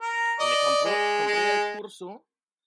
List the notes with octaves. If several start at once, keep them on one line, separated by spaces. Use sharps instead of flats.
A#4
D5 D#5
G#3
G#3